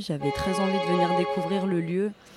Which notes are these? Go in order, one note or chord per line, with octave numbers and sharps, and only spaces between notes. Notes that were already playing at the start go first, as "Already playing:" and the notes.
G#4 C#5 C#6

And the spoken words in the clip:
J'avais très envie de venir découvrir le lieu